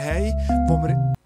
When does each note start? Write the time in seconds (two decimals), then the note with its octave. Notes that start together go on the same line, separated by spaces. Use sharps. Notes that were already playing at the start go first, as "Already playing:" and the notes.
Already playing: E5
0.10 C#2
0.30 C#2
0.49 B3 F5
0.68 D#3
0.88 C3